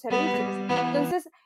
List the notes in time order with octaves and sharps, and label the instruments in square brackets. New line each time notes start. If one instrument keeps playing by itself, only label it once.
[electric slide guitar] G3 [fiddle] B3
[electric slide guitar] G#3
G3
[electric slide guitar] E3 [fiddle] B3